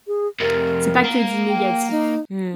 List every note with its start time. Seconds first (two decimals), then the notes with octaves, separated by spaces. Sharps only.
0.07 G#4
0.40 F2 C3 A#4
1.04 A#3
1.49 G5
1.91 D#4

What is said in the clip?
c'est pas que du négatif. Hmm.